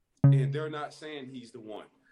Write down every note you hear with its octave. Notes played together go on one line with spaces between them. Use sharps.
C#3